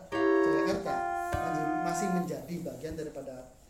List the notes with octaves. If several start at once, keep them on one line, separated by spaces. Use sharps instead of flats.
E4 G4 C#5 F5 A#5
F4 G5
D#4 D5 F#5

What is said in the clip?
Jayakarta masih- masih menjadi bagian daripada